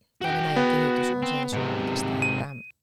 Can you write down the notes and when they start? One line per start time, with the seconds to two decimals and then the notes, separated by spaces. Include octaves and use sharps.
0.22 F#4 G5
0.56 B3
1.23 C4
1.53 G#2 C3
2.22 D#7